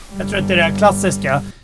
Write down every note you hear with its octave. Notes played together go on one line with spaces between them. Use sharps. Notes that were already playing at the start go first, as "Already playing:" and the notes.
G1 G3